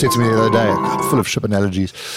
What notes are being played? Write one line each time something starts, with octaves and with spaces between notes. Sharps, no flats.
E3 C6
C#2 C#6
G3 C6
C#2 B5
E3 A#5
C#2 A5
G3 C#6